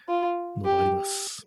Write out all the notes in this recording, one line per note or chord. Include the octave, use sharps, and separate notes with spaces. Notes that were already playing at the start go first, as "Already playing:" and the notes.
F4
G4